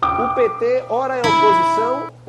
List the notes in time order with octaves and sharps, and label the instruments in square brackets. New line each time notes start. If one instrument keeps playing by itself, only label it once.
[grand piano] G5 D6
[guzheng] E4